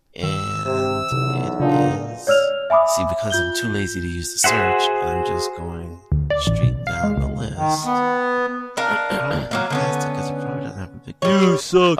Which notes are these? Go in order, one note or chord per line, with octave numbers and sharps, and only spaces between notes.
D#3 E6
C3 E6
B1 E2 C3
A#2 C#3 D4 D#4 F4
C#5 D5 E6 F6 F7
E5 G#5 B5 D6 D#6
F4 G6 G7
F#4 G#4 C5 E5 F#5
D2
D5
A1
B1
F5
G#3
C#2
D#3
B3
D4 A#4 F5
F#3 A#3 F5
D3 B3 C#4
G3 C#5